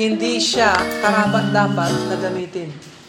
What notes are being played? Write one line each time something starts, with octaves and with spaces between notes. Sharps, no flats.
E4
E2 G4
A#3 D#4 A5 C#6
G3 G#3
C#3 F#6
B1 B2 A3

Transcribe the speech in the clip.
hindi siya karapat-dapat na gamitin